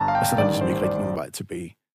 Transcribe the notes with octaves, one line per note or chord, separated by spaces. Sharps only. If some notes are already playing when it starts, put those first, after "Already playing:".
Already playing: G1 G2 D3 A5 A#5
F5
G5
A1 G2 D#3 G3 D5
C5
D5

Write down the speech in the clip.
Og så er der ligesom ikke rigtig nogen vej tilbage